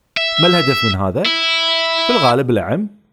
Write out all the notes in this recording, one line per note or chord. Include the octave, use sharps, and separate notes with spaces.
E5
E4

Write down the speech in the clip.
ما الهدف من هذا؟ في الغالب الأعم